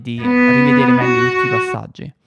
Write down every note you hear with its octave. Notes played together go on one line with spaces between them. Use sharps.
B3
F#4